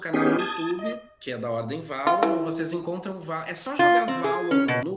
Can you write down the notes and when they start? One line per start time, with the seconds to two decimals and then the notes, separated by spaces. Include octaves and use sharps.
0.14 B3 C#4 D#4 G4 G#4
0.39 A5 D#6 G#6
0.79 D#5
2.07 F4
2.23 E3
3.79 F4
4.08 C4
4.24 G#4
4.51 C#4
4.68 B2